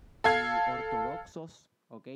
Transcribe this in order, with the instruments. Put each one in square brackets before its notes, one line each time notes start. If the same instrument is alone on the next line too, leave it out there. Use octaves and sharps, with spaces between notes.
[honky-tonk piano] A4 F5 G#6